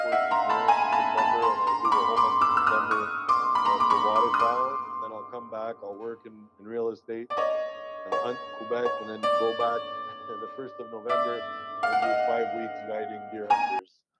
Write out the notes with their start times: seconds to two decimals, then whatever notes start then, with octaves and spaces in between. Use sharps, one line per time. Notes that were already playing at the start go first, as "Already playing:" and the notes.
Already playing: D#5 F5
0.12 E5 F#5
0.31 A#5 C6
0.49 A5 B5
0.68 G#5 A#5
0.92 A5 B5
1.17 A5 B5
1.42 A#5 C6
1.67 A#5 C6
1.85 D6
1.92 B5 C#6
2.17 C6 D6
2.41 D6 E6
2.57 E6
2.67 D#6 F6
2.91 C#6 D#6
3.29 C6 D6
3.55 B5
3.65 A#5 C6
3.80 D6
3.90 B5 C#6
4.16 C6 D6
4.34 D#6
4.39 C6 D6
7.30 D5
7.37 C#5 D#5
8.12 C#5
8.85 C#5
9.23 D5
9.60 D5
11.09 D5 E5
11.83 F5
11.93 F#5
12.02 D#5 F5
13.50 G#5 A#5